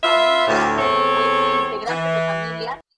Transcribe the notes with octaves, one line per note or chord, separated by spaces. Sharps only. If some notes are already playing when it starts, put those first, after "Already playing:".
F4 B4 E5
D2 A2
E2 C4 A4 C#5
E3